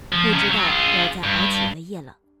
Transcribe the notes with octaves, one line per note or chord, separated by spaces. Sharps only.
F3
C3 C#4
F#3
F4 G#4
G2